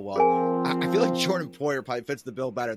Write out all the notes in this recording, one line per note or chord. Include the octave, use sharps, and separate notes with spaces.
F3 C4 G#4 A#4 G#5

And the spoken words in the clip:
Well, I feel like Jordan Poyer probably fits the bill better.